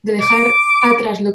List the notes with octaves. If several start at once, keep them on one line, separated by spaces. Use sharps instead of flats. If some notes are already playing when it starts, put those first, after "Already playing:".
D6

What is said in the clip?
dejar atrás lo